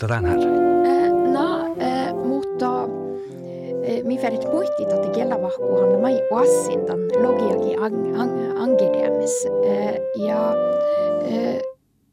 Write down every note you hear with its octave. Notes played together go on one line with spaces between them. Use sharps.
E2 B2 B3 D4 F4
E2 D3 G3
E4
A2 F3 C4 F4
G4
G2 E3 B3
C3 F3 C4
B4
B2 A3 C4 C5
D5
G2 E3 G3 D5
C5
B2 G3 C4 B4
C5
G2 D3 F3 B4
A4
G2 F3 A3 C4 B4
A4
C3 F3 C4 G4
D2 D3 A3 D4 C5
B4
E2 D3 G3 B4
C5
G2 F3 B3 D5
G2 F3 A3 D4
C5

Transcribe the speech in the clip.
tämän herran. No, mutta mi väldigt muistit att gälla vahkuhan mai oassin tämän logiakin ang, ang, angedämes. Ja